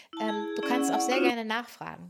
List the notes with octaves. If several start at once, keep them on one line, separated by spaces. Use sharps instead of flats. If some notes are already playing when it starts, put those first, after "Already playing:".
E4 A5
G#4
C#4 E4 G#4 D5
F#5
C#4 D#4 F4 F#4 C#5